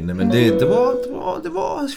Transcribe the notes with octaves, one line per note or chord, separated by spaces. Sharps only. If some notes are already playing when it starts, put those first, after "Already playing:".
A#3
C#5
E4
B4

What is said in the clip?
Nej, men det, det var, det var, det var...